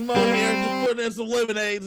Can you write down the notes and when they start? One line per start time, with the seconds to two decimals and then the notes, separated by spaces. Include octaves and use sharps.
0.15 G3 C4
0.24 A#3
0.32 C4